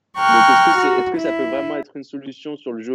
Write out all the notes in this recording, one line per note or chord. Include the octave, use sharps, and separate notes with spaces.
G5 A#5 C#6 F6 F#6
F#4
E4